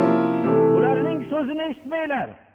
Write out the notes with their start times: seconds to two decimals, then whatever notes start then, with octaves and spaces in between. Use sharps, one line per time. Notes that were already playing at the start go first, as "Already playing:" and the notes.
Already playing: C3 F3 A#3 C#4 E4
0.44 C3 E3 A3